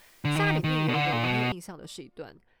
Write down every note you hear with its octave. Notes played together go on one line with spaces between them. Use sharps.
D3
D#3
D#3
B2
D3
A#2
B2